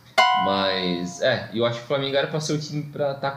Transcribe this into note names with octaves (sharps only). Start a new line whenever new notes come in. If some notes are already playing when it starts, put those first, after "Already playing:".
F5 F#5 B5 C6